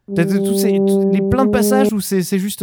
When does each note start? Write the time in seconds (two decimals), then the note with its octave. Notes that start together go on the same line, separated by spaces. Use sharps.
0.10 G3
1.37 G#3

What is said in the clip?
T'as tous ces, tous les plein de passages où c'est c'est juste.